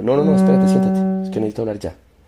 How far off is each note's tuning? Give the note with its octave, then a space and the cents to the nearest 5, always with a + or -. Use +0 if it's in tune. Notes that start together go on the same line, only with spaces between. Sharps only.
F#3 +45